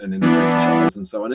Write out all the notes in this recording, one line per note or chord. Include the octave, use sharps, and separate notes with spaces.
E3 B3 D4